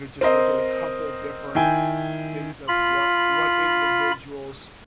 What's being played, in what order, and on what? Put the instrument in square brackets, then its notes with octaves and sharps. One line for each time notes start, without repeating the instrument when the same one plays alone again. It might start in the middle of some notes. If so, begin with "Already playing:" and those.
[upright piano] C4 A#4 C5 D#5
D#3 E4 G5 G#5
[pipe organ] F4 B5